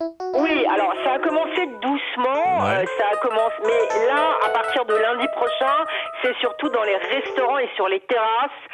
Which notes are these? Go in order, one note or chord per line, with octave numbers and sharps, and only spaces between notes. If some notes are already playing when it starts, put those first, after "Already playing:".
E4
F#4
E4
F#4
D#4
E4
C5
E5
D#5
C5
B4
A4
B4
C5
D#5
E5
D#5
B4
C5
B4
A4
E5
F#5
E5
F#5
D#5
E5
E5
D#5
E5
D#5
D#5
E5
F#5
D#5
C5
B4
A4
G4
A4